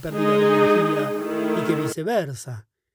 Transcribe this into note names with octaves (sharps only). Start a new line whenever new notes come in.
G#3 D#4 G#4 D#5
D#3 A3 E4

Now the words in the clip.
pérdida de energía y que viceversa,